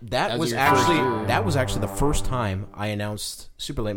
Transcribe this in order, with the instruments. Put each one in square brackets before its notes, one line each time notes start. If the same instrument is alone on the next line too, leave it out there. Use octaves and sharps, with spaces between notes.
[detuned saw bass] G2 [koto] D4 E4 G4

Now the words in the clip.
That, That was was actually that was actually the first time I announced super late